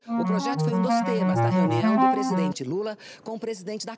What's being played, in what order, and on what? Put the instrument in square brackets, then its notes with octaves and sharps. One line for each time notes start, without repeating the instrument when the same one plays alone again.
[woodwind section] A#3
F#3
C#4
D#3
F#3
A#3
F#3
F#3
A#2
F#3
A#2
A3
C4
C4
F#3